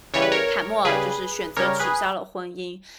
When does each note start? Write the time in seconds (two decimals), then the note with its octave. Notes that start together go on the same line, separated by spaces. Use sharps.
0.14 C#3 E3 G3 C#5
0.22 B4
0.32 A#4 C#5
0.85 C#3 G3 G#4 B4
1.56 C#3 G3 A#4 C#5
1.80 G#4 B4